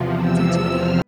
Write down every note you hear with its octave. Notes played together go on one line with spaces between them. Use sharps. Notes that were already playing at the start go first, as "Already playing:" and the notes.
Already playing: E2 C3 F3
E6
F6